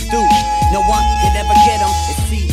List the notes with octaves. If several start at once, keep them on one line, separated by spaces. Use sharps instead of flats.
G#5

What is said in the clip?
through. No one could ever get him. It's C